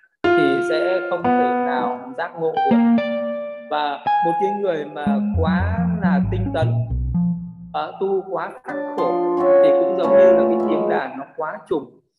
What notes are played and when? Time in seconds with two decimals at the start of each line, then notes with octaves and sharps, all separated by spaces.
0.24 F4
1.24 B3
2.57 G5
2.71 A#3
2.98 D5
4.07 G#5
5.07 G#3
5.34 F2
5.47 F#3
5.59 F2
5.78 F3
6.04 F#3
6.23 G#1
6.46 C#4
6.62 A#2
6.90 B1
7.14 F3
8.69 D4 A5
8.98 F3 C6
9.37 C#4 F4 F#4 E5
10.03 A#2 A3 C#4 B4
10.60 G#3 E5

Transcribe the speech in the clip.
thì sẽ không thể nào giác ngộ được. Và một cái người mà quá là tinh tấn à, tu quá khắc khổ thì cũng giống như là cái tiếng đàn nó quá trùng